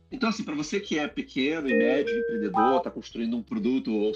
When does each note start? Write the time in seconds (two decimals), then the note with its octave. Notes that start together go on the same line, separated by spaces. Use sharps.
1.68 D4 A#4 C5 A#6 D#7
2.05 A#4 G6
2.54 G5 G#5 B5 D#6 E6 G6
2.70 C5 F5 A5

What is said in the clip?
Então, assim, para você que é pequeno e médio empreendedor, está construindo um produto ou